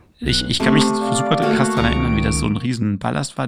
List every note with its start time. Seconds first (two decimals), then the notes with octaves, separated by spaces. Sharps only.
0.22 B1 F#6
0.60 C3 A3 C4
1.00 D5 F5
1.42 A3 A#3 F#4
1.77 C#2 D#3 A#5 C#6 D7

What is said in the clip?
ich, ich kann mich super krass dran erinnern, wie das so ein riesen Ballast war,